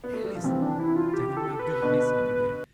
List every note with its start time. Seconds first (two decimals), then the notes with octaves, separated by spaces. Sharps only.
0.04 B3
0.14 A3
0.24 G3
0.35 F3
0.44 C3 E3 C4
0.62 D4
0.80 E4
0.96 F4
1.09 F4
1.14 G4
1.37 A4
1.59 B4
1.82 B2 D3 B4